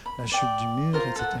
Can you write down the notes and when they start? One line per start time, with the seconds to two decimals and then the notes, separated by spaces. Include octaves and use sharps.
0.06 B5
0.32 D5 G5
0.93 F4 A#4 C5
1.16 A4 F#5